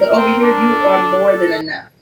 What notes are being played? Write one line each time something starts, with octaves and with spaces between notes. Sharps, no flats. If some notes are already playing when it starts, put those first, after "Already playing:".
Already playing: A#4
C4
D4
A4